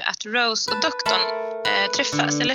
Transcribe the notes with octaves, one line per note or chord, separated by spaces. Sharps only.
B4 A5
A3 A#4 A5 B5 C6
B4
D3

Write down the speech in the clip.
att Rose och doktorn eh, träffas, eller